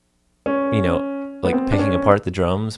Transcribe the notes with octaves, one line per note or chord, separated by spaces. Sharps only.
C#4
B3
C4
D4
C#4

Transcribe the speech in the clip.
you know, like picking apart the drums.